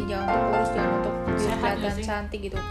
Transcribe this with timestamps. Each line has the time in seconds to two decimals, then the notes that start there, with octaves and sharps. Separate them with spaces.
0.21 G5
0.28 A#2 A3 C4 F5 A5
0.53 F5 A5
0.78 A#2 F3 C4
1.28 C3 F3 A3